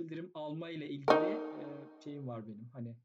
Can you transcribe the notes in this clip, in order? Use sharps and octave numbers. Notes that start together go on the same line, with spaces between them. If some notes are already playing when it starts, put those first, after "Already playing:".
D#4 A#4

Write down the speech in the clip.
bildirim alma ile ilgili e, şeyim var benim. Hani